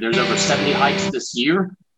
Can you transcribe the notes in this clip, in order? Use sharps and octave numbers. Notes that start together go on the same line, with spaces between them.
E3 G3